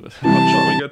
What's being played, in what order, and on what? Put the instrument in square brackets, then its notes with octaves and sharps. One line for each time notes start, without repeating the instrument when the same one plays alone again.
[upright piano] C3 E3 G3 [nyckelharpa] A5